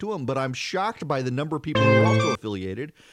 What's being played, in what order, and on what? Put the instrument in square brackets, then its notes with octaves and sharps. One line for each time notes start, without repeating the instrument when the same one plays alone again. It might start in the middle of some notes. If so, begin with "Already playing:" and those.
[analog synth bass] A2 [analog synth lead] C5
[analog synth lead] C#6
D6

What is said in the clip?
to them, but I'm shocked by the number of people who are also affiliated